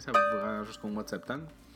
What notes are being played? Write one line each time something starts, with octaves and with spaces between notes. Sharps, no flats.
D5 D#6 G6